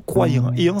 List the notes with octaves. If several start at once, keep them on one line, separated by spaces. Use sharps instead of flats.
B2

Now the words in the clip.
croyant ayant